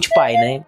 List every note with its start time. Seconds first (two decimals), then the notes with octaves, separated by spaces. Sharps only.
0.11 E5
0.34 F5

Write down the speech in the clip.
de pai, né?